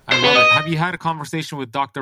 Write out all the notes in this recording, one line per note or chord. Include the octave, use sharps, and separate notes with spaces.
C5
B3
D#5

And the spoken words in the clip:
I love it. Have you had a conversation with Dr.